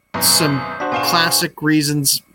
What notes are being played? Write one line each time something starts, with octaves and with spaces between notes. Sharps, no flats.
G#1 F#2 B2 A#5
C6 D#6 G6
D4 F#4 C5 B6
B2 F5 G#5 C#6 E7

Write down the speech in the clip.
some classic reasons.